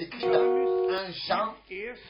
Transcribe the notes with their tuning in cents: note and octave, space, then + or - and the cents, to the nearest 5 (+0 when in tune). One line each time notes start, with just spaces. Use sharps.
F#4 +0 A#4 +20 F5 +0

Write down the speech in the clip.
écrit dans Johannes 1 Jean,